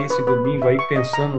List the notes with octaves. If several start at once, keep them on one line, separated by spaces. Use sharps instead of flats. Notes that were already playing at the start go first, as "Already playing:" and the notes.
Already playing: C#6
B4
B4
B4
E5
C#6
D#5
A#5